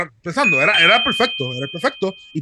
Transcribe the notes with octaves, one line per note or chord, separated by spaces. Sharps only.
D#7
G7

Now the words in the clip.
pensando, era, era perfecto, era perfecto, y